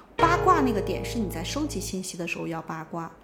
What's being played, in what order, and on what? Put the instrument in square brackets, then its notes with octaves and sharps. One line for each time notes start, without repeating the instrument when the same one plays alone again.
[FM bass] A1 [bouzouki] C#3 G3 G#4 [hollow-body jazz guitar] A#4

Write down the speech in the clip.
八卦那个点是你在收集信息的时候要八卦，